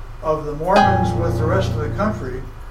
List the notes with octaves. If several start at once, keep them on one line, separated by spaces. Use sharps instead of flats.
F2 A#2 G#4 G5 G#5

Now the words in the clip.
of the Mormons with the rest of the country,